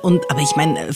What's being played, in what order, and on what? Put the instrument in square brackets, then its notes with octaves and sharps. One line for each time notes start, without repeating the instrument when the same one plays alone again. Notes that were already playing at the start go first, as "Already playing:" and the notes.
Already playing: [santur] C#5
B4
G#4
A4